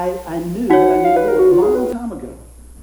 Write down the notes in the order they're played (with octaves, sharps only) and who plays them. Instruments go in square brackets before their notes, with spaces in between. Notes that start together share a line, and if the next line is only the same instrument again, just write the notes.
[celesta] D#4 F#4 C#5 [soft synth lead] F#5
[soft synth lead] F5
B4
A#4
F#4
F4
G#4
B4